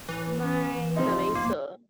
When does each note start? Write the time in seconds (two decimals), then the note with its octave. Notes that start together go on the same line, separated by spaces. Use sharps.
0.09 A2 E3
0.42 C#4
0.96 F3 C4 D#4 F4
1.35 A#3